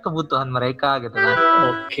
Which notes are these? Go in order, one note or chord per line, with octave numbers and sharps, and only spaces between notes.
G4
B4
E4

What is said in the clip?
kebutuhan mereka gitu kan Oke.